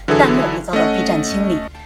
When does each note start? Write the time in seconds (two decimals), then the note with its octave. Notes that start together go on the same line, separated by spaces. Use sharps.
0.08 D3 E3 F#3 E4 G#4 A4
0.73 A3 C#4 D#5 F#5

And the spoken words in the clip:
弹幕也遭到 B 站清理。